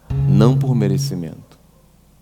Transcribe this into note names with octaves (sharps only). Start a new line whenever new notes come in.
C#3